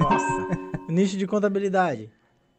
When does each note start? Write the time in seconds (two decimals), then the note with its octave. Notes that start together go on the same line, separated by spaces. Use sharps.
0.01 C6
0.11 C#4 F#4 C#5 A#5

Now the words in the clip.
nossa. Nicho de contabilidade.